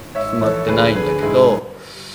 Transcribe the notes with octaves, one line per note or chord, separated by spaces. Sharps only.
G#2 C#5 E5
E3 A4 C#5
D2 G#4 B4
D3 G#4 B4
G#2 E4 G#4